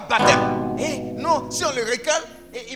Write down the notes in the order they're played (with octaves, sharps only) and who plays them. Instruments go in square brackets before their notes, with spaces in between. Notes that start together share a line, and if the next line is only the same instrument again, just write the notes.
[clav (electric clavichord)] G#1 B2 [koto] G3 G#3 B3